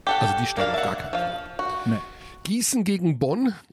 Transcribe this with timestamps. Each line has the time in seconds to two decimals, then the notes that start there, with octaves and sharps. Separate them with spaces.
0.07 G4 A4 F#5
0.57 A#3 D4 D5 F5
0.74 E5 F#5
1.13 F3 F5
1.59 F#4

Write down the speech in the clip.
Also die steigen auf gar keinen Fall ab. Nee. Gießen gegen Bonn,